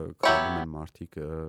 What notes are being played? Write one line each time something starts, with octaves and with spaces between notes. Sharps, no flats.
F#3 B3 E4 G4 C#5